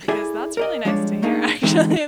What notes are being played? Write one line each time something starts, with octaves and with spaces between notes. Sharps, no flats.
E4 G#4 A4 D5 E5 G#5
A#4 D5 D#5
F3 G3 G#3 D4 C#5 D5
A3 A#3 D4 D#4 G#4
D3 E3 G#3 C4 D#4 G4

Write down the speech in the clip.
Because that's really nice to hear, actually.